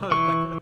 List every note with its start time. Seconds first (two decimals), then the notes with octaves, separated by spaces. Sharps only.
0.11 E3 C#6